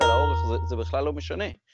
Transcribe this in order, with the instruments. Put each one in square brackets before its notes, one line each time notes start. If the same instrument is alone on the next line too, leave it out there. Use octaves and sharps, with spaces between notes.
[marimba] E2 [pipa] A#4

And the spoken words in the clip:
לאורך, זה, זה בכלל לא משנה.